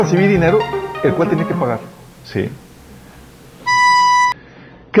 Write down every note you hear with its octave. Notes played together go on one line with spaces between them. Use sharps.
D#3
G5
C#2
F5
A#5
G4
D#5
F#3
G#3
C#5
F3
B5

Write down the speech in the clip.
recibir dinero el cual tenía que pagar. Sí. ¿Qué